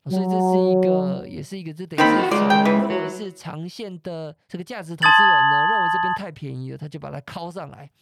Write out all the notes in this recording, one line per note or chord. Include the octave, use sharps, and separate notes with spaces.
F#3
D#3 A#3 C4 D#4 B5
F4 F#4
G#3 F4 G#4 D5
G5
E3
F#3
A5 C6 D#6 G#6 A6 F#7